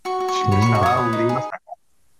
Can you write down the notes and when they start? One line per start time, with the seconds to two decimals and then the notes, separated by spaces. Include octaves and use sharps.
0.05 F#4 C#6
0.20 F#4
0.28 C#6
0.36 F#4
0.52 C#5 B5
0.62 C#6
0.66 F#4
0.75 C#6
0.83 C#5 D#6
0.97 B4
1.13 D#4
1.29 G#4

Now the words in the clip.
Estaba hundido hasta